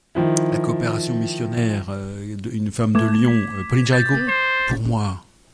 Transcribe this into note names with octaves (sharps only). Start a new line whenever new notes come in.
D#3 F3 E4
A3 D6 G#6
B6
G6 A6
C5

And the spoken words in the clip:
la coopération missionnaire, une femme de Lyon, Pauline Jaricot. Mm. Pour moi,